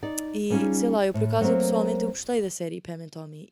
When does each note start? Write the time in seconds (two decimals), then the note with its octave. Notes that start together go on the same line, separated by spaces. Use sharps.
0.03 D#4 D5
0.50 G3 B3 C#4 D#4 F4 G#4
1.14 A2
1.41 F#3 A3 A#3 C4 A#4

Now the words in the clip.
E sei lá, eu por acaso, eu pessoalmente, eu gostei da série Pam and Tommy